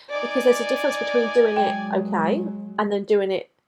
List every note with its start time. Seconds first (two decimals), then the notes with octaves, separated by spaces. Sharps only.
0.13 D#4 D5 G#5
1.56 F#3 G#3 G5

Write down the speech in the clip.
Because there's a difference between doing it okay and then doing it